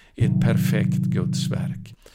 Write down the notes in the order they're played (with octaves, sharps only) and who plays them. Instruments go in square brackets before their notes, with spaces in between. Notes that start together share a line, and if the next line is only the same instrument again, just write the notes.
[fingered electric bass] A2 C3 D#3 F#3